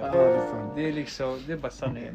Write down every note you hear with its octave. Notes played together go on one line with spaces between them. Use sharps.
G#4
F3
F#4
A#3
D4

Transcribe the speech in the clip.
Ja, det är sant. Det är liksom, det är bara sanningen.